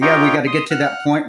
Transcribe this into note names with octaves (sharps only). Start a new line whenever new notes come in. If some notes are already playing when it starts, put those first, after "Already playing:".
F4 G4 C#5 D#5 G5 A#5
C6 D#6
F#5 F6 F#6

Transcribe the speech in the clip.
Yeah, we got to get to that point.